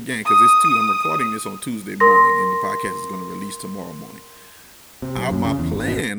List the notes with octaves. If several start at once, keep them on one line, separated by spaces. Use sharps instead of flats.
D#6
A#4 C6 A#6
C3
B1
F#2
C#3
E2
G#1
B2